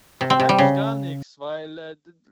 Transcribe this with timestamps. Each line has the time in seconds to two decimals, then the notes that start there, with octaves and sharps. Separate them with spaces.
0.21 C3
0.30 C4
0.40 C3
0.49 G3
0.58 C#3